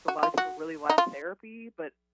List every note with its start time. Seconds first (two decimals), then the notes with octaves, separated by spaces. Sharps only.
0.08 F#4
0.23 F4
0.38 F#4
0.90 D#4
0.98 F4